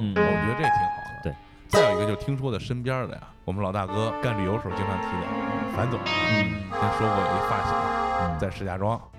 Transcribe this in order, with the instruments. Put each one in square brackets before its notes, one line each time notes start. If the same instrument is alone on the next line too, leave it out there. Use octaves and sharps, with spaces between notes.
[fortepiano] G#3
G#5
[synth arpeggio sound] G#4 D#5 B5
[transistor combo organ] D4 [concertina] A4
[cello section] A3 C4 [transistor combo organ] A4 A#4 [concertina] C#5
[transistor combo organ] A#3 C#4
G2 F3 E4
[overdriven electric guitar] D#4
[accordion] A#3 C4 G#4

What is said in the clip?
嗯嗯哦我觉得这挺好的。对，再有一个就是听说的身边的呀，我们老大哥干旅游时候经常提的樊总啊，嗯。跟说过有一发小嗯。在石家庄